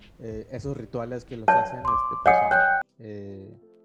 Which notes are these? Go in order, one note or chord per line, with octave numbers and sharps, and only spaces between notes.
C#5 D5 A5
C6 D6
C#5 D#5 F#5 G#5 D#6 C#7
C#5 G5 F#6 G6